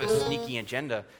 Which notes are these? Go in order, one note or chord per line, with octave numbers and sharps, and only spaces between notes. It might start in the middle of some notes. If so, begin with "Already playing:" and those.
G#3
A3
C#3
C#4
A#3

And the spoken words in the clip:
a sneaky agenda,